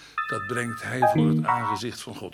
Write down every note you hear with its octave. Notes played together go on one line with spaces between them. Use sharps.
D#6 E6 A6
D#5 G5 G#5
D#3 A#3
F#5 A#5 B5 C#6 E6